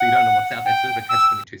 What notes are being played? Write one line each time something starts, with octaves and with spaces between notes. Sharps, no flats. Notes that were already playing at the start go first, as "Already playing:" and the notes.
Already playing: F#5
G5
E6